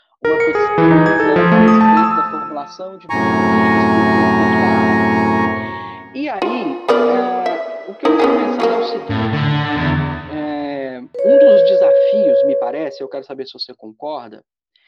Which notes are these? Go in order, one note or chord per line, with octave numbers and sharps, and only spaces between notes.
A#4
C#7
G#4
E3
D#4
G#6
A4
F3
A3
D#6
A5
E6
F#2 A2 C3 G#5 A#5 C#6
F4
B3 A#4 D5
E5
D#4 E4 A#4
B3 C#4 G#4
F#3 A3 A#3
A2
D3
E2
B4 C#5